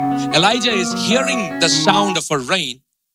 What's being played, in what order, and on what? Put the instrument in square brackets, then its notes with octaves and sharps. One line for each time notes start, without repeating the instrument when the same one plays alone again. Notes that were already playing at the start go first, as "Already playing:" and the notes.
Already playing: [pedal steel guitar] C#3 [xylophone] F#5
[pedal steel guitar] B3
F#4
B3
A#3
F#3
[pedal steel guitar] B3 [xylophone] E5
[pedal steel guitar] F#4
C#4
D#3
[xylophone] A#5
[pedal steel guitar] F#4 [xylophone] G#5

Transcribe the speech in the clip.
Elijah is hearing the sound of a rain,